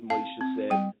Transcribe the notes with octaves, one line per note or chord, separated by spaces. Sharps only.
C4 F5 A5
C4
G3 G5